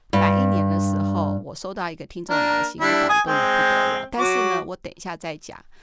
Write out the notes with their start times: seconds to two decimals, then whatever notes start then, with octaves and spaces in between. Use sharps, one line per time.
0.13 G2
2.30 A#3 D4 A#4
2.81 G3 D4 E4
3.09 G#5 D#6
3.27 G#3 C4 G5
4.19 F#3 F#4 D6